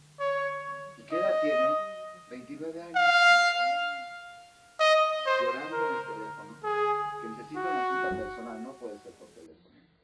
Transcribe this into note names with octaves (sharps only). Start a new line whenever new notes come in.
C#5
D#5
F5
D#5
C5
A#4
G#4
F#4